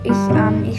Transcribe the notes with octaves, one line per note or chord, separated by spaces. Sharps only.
G3
D#4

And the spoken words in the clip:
ich, ähm, ich